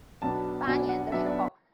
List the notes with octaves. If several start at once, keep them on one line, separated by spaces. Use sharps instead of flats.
B1 B2 F#3 B3 D4 A5
B1 B2 F#3 B3 D4 G#5
F#5
B1 B2 F#3 B3 D4 E5
D5